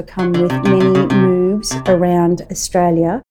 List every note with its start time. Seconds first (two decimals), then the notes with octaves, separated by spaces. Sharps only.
0.19 F#3
0.34 D3
0.50 C3
0.65 C3
0.80 C3
0.95 C#3
1.10 C3
1.71 C3
1.86 B2